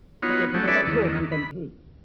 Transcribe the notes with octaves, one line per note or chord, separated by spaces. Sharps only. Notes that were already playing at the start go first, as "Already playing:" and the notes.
B3 D#4 F4 F#4 C#5
F#3 A3 C#4 G4
G#4 A4 B4 C#5 D5 E5
E2 D#3
B5